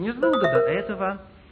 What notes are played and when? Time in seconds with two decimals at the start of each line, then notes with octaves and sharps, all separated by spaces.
0.23 C5
0.33 D#6
0.44 E5
0.55 A#4